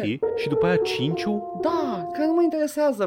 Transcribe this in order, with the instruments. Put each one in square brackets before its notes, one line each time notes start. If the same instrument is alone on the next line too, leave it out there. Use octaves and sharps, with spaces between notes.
[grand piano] A#4
A4
A4
F#4
F4
F#4
F4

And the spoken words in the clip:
PC, și după aia cinciu Da, care nu mă interesează.